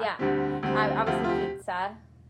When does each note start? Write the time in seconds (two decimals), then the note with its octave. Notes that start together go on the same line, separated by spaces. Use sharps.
0.19 D2 D3 G3 C4 G4
0.63 D2 D3 G3 C4
1.06 D2 C3 F3 A3 C4 F4
1.24 F4
1.29 G4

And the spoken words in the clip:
Yeah. Um, obviously pizza.